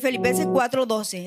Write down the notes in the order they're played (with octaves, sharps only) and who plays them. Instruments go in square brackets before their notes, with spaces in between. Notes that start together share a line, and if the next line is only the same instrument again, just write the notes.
[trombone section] A#2 F#3 G#3 B3 F#4